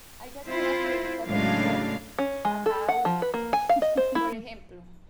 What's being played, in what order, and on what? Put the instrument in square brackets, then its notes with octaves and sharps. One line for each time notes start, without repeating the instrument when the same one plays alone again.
[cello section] C4 E4 F4 C5
A2 C#3 F#3 G#3 D4 F5
[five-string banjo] C#4
G#3
A4
F#5
F3
B4
A#3
G#5
F5
D#5
C5
E4